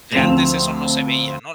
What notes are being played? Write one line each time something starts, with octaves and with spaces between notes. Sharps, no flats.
D2 F3 C4 E7 F7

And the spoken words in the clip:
Que antes eso no se veía, ¿no?